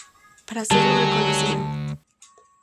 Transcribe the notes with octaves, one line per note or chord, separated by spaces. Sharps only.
D2 D#3 F#3 G3 G#4 A5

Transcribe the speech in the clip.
para hacerlo reconocido.